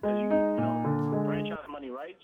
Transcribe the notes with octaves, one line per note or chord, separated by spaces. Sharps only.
G#3
D#4
A#2
D3
G#3